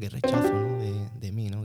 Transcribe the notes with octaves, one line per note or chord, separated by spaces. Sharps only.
C4
D4
G4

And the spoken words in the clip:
Que rechazo, ¿no? De, de mí, ¿no?